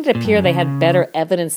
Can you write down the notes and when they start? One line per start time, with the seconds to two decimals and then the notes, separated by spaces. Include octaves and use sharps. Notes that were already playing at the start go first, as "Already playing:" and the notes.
0.15 A#2
0.25 G2
0.35 F#2
0.45 C#3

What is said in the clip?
it appear they had better evidence